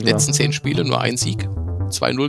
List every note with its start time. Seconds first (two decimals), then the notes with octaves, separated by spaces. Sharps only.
0.09 E3
0.17 D3
0.28 D3
0.40 D3
0.64 C3
0.75 B2
1.22 A2
1.39 G2
1.57 E2
1.67 F2
1.80 G2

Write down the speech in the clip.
wir. Letzten zehn Spiele nur ein Sieg. 2-0